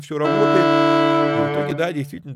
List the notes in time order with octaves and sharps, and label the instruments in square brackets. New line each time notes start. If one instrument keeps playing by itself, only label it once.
[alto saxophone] D3 [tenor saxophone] E4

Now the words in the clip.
все работает, и в итоге, да, действительно,